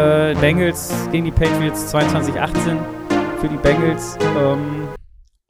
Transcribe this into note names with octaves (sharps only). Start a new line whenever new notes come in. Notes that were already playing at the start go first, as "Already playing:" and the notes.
Already playing: F2 D3 F3 D#4
F2 D3 F3
A#2 F3
G#2 D#3 D#4
F#2 D3 F3 D#4
A#2 F3 D#4
G#2 D#3 D4 F4
A#2 F3 F4 G#4
G#2 D#3 G#4 B4